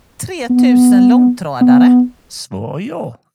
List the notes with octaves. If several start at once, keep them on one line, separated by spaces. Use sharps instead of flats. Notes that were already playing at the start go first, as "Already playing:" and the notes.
B3
B3